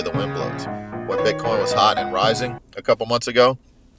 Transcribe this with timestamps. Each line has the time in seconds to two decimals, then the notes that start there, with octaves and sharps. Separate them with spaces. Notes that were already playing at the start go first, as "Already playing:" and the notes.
Already playing: D#2 D#5
0.14 C#3
0.40 A#1
0.66 G#2
0.92 A#1
1.12 B4
1.18 D#3 C#5
1.44 A#1 B4
1.52 A#4
1.60 B4
1.71 G#2 D#5
1.97 C#2 F#5
2.23 C#3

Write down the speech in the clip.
the wind blows. When Bitcoin was hot and rising a couple months ago,